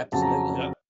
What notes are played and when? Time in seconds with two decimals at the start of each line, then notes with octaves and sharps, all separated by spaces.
0.12 F2 C#3 F#3 A5
0.22 A#5